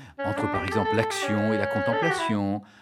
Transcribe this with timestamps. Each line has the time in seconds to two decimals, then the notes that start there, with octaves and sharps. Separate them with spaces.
0.18 C#4
0.36 D4
0.54 G4
0.72 A4
0.85 A4
0.98 A4
1.11 G4
1.24 C#4
1.93 A4
2.02 G4
2.11 F#4
2.18 E4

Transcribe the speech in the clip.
entre par exemple l'action et la contemplation,